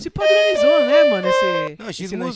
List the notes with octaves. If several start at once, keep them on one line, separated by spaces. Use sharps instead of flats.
D#5
D5
D5
C5